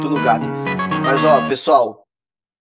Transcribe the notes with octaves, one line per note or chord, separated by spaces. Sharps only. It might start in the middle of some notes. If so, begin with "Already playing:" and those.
Already playing: D#3
D#2 B4
C#3
F#2 B4
C#5
D#3 C#5
D#5
D#2 C#5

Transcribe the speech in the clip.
tô no gato. Mas, ó, pessoal,